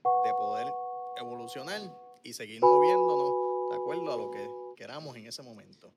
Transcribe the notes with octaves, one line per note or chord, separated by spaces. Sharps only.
B4 F#5 C#6
F#4 B4 G#5 B5